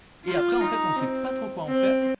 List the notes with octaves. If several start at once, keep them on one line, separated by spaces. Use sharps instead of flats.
F4
D#4
C4
C4